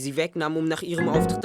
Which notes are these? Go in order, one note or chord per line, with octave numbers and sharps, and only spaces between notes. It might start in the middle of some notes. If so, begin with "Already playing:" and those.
B2 A3 C#4
F#1 G#2 F3 F#3 F#4 A#4 B4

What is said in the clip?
sie wegnahm, um nach ihrem Auftritt